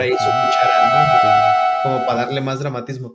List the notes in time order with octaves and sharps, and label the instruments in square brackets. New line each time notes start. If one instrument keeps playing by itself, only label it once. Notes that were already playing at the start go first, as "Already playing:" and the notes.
[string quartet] E5 F#5 G5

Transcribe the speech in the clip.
ahí su cuchara, ¿no? Como para darle más dramatismo,